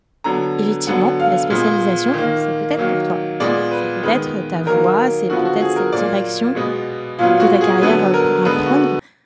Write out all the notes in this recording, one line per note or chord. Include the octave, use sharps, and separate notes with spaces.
D3 F#3 B3 A#5
D3 F#3 B3 F#5
F5
A#2 G#3 B3
D#3 A#3
D#3 F#3 A#3
A#2 G#3 B3 D5
B4
D#3 G#3 B3 B4
D#3 F#3 A#3 A#4
D3 F3 B3 F#4
F#4
G#4
A#4
A#2 F#3 A#3 D5
B2 G#3 B3
A#2 F#3 B3 F4
F#4
G#4
D3 F#3 B3 B4
A#4
D3 G#3 B3 B4
F#4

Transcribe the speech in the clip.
Effectivement, la spécialisation, c'est peut-être pour toi. C'est peut-être ta voie, c'est peut-être cette direction que ta carrière euh, pourra prendre.